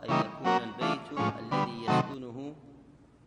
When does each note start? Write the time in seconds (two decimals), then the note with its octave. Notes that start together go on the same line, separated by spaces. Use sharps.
0.08 C#3 E3 G3 A#3 D#4
0.44 F#3 A#3 C#4 F#4 A#4
0.81 E3 A3 D4 F4
1.16 A2 F3 G#3 C#4
1.51 D3 G3 B3
1.88 C3 D#3 F#3 A3